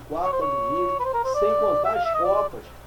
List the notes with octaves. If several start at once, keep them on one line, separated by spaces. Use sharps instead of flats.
C#5
C5
C#5
B4
C5
A#4
C5
D5
E5
F5
E5
D#5
D5